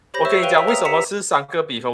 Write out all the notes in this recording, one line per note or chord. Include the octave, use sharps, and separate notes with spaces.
G4 C5 C#5 B5 G6 A#6
C#5 E5 C#6 E6 E7
B4 F5 G5 D#7 F7 G7
E6 B6
E5 A#5 D#6 F6
G4 A#5 E6 B6 C#7 E7